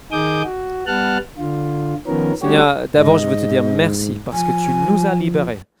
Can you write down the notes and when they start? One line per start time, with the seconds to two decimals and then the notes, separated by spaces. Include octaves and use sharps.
0.12 D#3 D#4 G#4 D6 D#6 G6
0.45 F#4
0.87 G3 B3 F#5 A5 F6 F#6
1.38 D3 F4
2.07 D#3 F3 B3 C#4 A#4
2.43 G3 A3 C#4 F#4 G4 C#5
2.97 G#2 D#5
4.33 F3 G#5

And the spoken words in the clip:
Seigneur, d'abord je veux te dire merci parce que tu nous as libérés.